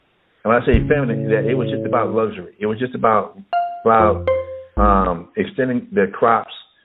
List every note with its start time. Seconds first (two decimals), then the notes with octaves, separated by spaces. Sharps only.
0.74 C#3
1.10 A2
3.53 F5
4.00 F2
4.27 C5
4.77 A1